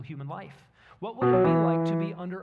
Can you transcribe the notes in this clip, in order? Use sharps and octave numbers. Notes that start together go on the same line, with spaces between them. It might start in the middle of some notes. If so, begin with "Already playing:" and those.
B2
F#3
E3